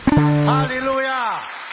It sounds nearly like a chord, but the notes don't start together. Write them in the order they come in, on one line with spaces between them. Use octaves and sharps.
C4 D4 D3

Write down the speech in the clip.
哈利路亚！